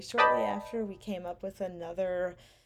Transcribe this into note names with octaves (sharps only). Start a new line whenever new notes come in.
B4 D5 D#5 G5 A5 B5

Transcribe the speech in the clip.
Shortly after, we came up with another